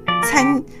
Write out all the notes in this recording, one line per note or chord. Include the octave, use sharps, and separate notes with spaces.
F3 D5
A#3 A#4
D3 G4